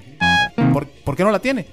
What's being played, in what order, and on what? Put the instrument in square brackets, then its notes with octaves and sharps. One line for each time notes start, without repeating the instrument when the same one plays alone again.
[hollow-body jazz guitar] F2 [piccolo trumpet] G#5
[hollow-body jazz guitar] C3 D#3 A#3